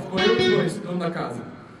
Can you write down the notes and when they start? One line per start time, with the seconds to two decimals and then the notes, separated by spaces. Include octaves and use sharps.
0.18 F#4
0.39 F#4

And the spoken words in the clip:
Ficou eu e os dois, dono da casa.